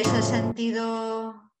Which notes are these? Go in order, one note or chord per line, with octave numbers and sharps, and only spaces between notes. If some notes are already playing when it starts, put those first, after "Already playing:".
F#2 A2 C#3 F3 G#3 C#4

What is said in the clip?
es el sentido